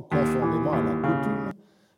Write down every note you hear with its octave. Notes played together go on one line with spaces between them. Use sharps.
D#2
E3
D#2
C#3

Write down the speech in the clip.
conformément à la coutume